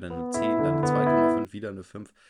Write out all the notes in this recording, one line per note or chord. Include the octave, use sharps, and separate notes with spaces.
B3
E4
D3
B3
E4